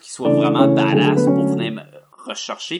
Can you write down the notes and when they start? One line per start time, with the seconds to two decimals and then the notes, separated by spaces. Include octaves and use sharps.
0.24 C#3 E3 A3 D4 D5
0.58 C#3 E3 A3 C#4 C#5
0.92 D3 F#3 A3 G#4
1.04 G#4
1.15 B3 B4
1.27 D3 F#3 A3 C#4 C#5